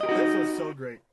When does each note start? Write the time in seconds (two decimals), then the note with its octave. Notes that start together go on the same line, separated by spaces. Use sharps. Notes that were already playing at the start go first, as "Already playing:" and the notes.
0.01 D#5
0.03 G4
0.06 A#4
0.09 F#4
0.11 D#4